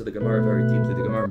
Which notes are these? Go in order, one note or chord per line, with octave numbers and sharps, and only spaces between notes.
B2 A3 B4
C#5